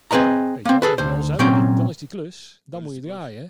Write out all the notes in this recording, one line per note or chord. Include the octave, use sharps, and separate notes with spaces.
C4 G#4 B4 D#5 A#5
A#3 C4
G#4 A4 B4
D2 C5
A#2 F#3 C4 C#4 G5